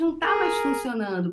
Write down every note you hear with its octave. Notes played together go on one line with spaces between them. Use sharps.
G#4 A#4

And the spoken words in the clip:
não está mais funcionando